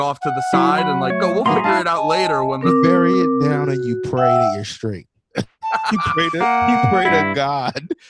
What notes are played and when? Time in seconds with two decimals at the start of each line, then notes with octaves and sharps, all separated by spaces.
0.22 F#5
0.54 F#3 E4
0.78 B5
1.10 A3 C#5
1.46 A2 F#3 A#3 B3 G#4 A#5 C6
1.64 G#2 D#4 E4 F5 A5
1.96 D#5 G#5 A5
2.61 C4 A#4 D6
3.51 F#4
4.17 E5 F#5 G5 E6
5.63 A5
5.95 D6
6.41 A#3 F#5
7.05 G2 E4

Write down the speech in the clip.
off to the side and like, go, we'll figure it out later when You the. bury it down and you pray that you're straight. you pray to you pray to God.